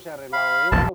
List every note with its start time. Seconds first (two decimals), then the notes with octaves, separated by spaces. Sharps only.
0.33 F5 B5
0.72 E1 A#1 E2 A5